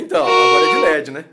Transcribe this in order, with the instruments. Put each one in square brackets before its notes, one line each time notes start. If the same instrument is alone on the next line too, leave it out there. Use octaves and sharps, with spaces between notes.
[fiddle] F#4 A#4